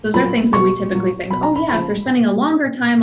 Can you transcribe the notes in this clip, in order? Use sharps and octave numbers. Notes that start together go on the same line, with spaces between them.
A#2 F#3 B5
B2 F#3 C#6
A#2 F#3
B2 F#3 B5
A#5
B5
C#3 F3 B5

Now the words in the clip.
Those are things that we typically think, oh, yeah, if they're spending a longer time